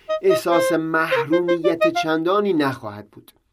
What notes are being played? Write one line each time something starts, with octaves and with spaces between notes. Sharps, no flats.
D#5
D#5
C5
C5
A#4
C5
C5
D5
D#5
F5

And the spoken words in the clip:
احساس محرومیت چندانی نخواهد بود.